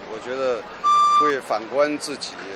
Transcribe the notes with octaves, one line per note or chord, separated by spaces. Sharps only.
D6